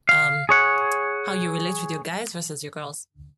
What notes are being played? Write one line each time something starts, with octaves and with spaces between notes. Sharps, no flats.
F5
G#4 C#5 F#5